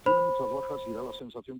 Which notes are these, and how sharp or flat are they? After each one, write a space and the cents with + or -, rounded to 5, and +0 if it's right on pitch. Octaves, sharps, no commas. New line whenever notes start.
C5 +15 B5 +0